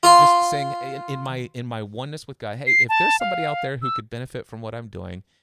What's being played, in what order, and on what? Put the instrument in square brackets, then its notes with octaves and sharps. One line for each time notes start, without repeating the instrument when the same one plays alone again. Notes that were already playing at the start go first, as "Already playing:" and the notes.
[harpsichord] F4 C6
[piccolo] C7
A5
F5
E6